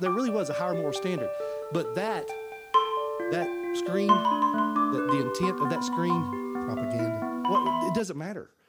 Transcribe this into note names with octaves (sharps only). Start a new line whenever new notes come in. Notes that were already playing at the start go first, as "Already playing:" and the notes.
G5 D6
D5
D5
G4
G5
D5
A4
A4
A4
A4
G5
G5
A4 C6
D5
F4
G5
F4
D5
A3 C6
B5
D4
C6
A3 C6
D4 D6
B4
C6
G4
B3 C6
C6
B3
B5
B3 B5
B3 C6
G4
B3
E5
E4
B3
B3 B5
C6
E5 B5